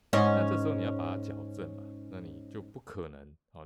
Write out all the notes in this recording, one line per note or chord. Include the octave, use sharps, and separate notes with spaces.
G#2 C#4 D#5